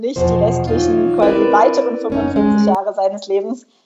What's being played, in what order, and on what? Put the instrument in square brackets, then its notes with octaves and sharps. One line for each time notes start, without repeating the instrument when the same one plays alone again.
[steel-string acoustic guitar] E2 B2 F3 C5
E3 F#3 D#4 F4
C4 E4 A#4 B4 D5
F#2 C#4 D#4
G#3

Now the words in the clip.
nicht die restlichen quasi weiteren 45 Jahre seines Lebens